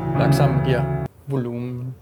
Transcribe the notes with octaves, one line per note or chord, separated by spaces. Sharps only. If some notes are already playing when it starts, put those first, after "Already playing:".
Already playing: D2 C#3 E3
D2 C#3 E3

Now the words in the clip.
lagt sammen giver volumen.